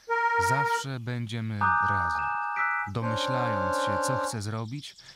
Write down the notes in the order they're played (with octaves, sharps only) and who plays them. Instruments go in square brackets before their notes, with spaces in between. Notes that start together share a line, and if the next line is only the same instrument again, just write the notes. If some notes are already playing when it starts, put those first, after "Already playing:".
[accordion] A#4
[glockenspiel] G#5 A#5 D6 D#6 F#6 G6
G#5 E7
E6 F#6 B6 D7
[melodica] C#4 D4 C5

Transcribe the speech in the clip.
zawsze będziemy razem. Domyślając się, co chcę zrobić,